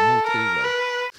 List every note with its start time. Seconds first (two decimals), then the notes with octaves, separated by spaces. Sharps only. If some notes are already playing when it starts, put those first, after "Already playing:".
Already playing: A4
0.26 A#4
0.64 B4